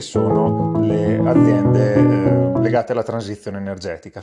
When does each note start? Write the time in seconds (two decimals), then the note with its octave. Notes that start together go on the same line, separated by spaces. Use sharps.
0.14 A2 A4
0.30 E3 G#4
0.46 A2
0.60 E3
0.75 A2 E4
0.90 E3
1.06 A2
1.20 E3
1.35 B2 D4
1.65 B2
1.95 B2 D4
2.25 B2 C#4
2.55 B2 E4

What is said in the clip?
sono le aziende eh, legate alla transizione energetica.